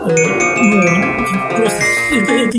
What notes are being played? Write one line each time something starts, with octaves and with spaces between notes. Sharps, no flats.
F#3
C#7 D#7
A#2
F3 C#7 D#7
F3 E7
C#7 D#7
F3
D7
C3 B6 C#7
C3
C3
C3
F3
G#3
A#2 A#6 C7
A#2
A#2
C#4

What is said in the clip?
ну, просто это, это